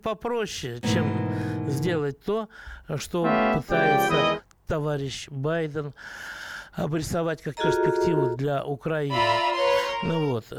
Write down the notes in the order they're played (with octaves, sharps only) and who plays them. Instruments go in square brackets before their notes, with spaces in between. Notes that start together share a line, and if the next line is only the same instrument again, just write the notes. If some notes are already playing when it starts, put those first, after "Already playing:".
[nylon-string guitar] G#2 B2 D#3 E3 A3
[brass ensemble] A3 B3 C#4 F4 G4 E5
C#2 F3 G4 D5 G5
E2 D#3 G#3 E4 D#5
[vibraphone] F4 F#4 G#4 A4 D#5 A#5
[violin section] F4 D5 E5 A#5 B5 E6
B4 C#5 A#5 C6
A#4